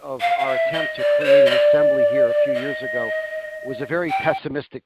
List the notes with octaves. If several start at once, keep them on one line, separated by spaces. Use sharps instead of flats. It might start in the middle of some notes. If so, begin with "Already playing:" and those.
F5
F5
E5
D#5
D5
C5
C#5
D#5
D5
D#5
G5